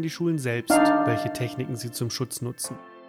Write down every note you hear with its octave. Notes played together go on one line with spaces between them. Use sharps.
D4 D#4 F5